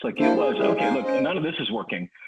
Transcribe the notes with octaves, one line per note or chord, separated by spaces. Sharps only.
G3 A#3 D4 E4 A4 C5
G#4
G3 G#3 C#4 E4 G4 G#4
G#3 C4 D#4 C5 F5 G#5
C#4 C5 D#5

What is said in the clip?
Like it was, okay, look, none of this is working,